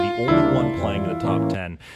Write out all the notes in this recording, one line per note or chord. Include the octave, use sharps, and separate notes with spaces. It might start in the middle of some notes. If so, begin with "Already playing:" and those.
Already playing: F4
D2 C#3 G3 A#3 D4 E4
F2 E3 G3
A2 E3 A#3 C#4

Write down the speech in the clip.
The only one playing in the top 10